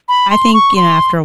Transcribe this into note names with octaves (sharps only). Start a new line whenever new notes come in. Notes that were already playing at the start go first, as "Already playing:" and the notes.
B5
C6
C#6
C6